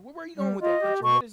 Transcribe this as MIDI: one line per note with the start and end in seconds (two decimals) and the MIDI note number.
0.38 0.53 55
0.62 0.76 65
0.62 0.94 75
0.82 1.01 67
1.03 1.18 47
1.03 1.17 85